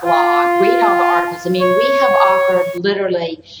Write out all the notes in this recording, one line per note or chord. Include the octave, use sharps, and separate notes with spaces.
F4
C#5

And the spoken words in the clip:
blog, read all the articles. I mean, we have offered literally